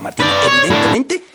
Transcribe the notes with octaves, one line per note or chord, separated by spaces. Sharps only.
B4 D5
C#5
A2 D4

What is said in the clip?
Martino, evidentemente.